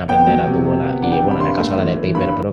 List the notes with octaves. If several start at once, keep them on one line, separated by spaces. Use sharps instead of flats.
B3 G5
F#3
C3
C3
B3
D4 F#5
G5
C3
B5
G2 C6
A3
E3
E3
G2 B5